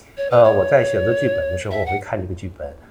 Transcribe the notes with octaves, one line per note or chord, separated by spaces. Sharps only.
C#5
B4
C#5
E5
F#5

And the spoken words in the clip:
呃，我在选择剧本的时候，我会看这个剧本，